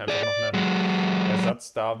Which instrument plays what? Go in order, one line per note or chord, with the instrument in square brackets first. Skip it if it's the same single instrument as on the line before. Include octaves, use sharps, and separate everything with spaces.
[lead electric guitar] G#4 D5
D5
F#3 G#3